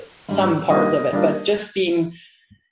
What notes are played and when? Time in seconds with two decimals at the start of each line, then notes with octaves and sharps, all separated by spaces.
0.29 G#2 G3 D4
0.69 D#3 G3 A#3 D4 F4 D#5
1.11 D#3 G3 A#3 D4 F4